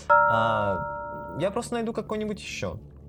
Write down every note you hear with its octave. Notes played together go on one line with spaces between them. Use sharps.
D5 A#5 E6 F6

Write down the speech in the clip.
а, я просто найду какой-нибудь еще.